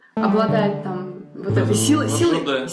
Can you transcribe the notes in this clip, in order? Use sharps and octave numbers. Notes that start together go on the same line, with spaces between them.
A3
G3
D3
A2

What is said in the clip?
обладает там вот Да, этой силой, в силой, РЖД.